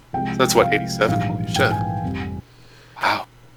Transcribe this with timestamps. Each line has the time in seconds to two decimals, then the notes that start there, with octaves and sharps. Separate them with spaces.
0.13 C2 C3 F3 G#3 G5
0.61 C2 C3 F3 G#3 F5
1.08 A#1 G#2 E3 G3 F5
1.55 A#1 G#2 E3 G3 G5
1.71 G#5
2.03 F1 F2 C3 G3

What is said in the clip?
that's what 87. Holy shit! Wow.